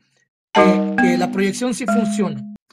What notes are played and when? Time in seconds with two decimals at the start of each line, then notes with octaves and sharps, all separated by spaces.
0.55 G3 D#4 A#4 D#5 F#5 A5
0.98 B3
1.88 G#3